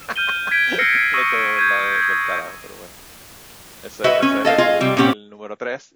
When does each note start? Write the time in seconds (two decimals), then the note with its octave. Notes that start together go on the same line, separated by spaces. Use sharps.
0.16 F6 G6 D#7 G7
0.51 G6 G#6 B6 D7
0.79 E6 F6 A#6 C7 C#7
1.14 C#6 D#6 E6 A#6 D#7
1.57 G6 G#6 D#7
2.02 D#6
4.04 F#4 B4 D#5 E5
4.22 C#4
4.45 A4 D#5 F5
4.58 F4 G#4 D#5
4.81 C3 G3
4.97 A#2 C4 C#4 G4 F#5